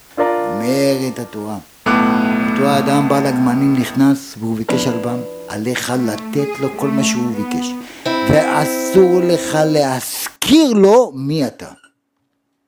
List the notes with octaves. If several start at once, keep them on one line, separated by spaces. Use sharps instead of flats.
D4 F4 A#4 D5 A#5
B1 A2 A3 B3 D6 F#6
F3 B3 D4 E4
A3
G#4
A3
B3
C4 E4